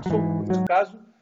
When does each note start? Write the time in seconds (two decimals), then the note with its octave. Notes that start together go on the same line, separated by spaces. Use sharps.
0.06 F#3
0.10 G#2 E3
0.50 F#3